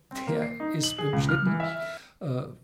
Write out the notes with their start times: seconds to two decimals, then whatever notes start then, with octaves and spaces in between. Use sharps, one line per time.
0.11 C4
0.27 A#3
0.42 C7
0.60 D#4
0.83 F#7
0.98 G#4
1.13 C#2
1.29 F6
1.46 E3
1.60 E5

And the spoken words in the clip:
Der ist mit dem Schlitten äh,